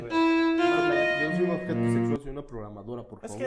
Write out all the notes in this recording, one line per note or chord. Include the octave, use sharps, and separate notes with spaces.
E4
F4
D#5
F#3
A#2